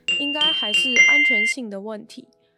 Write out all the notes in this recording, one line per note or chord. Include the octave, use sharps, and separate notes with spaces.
F7
G7
F7
C7